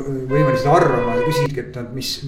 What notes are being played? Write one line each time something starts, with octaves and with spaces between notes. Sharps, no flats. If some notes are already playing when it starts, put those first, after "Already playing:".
C5
B4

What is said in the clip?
võimelised arvama, sa küsisidki, et mis